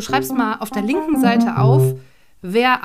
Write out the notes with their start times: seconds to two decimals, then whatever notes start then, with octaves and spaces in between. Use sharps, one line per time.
0.09 C3
0.30 C4
0.72 C4
0.93 D#4
1.14 C4
1.24 G3
1.35 A#3
1.57 C3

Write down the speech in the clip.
schreibst mal auf der linken Seite auf, wer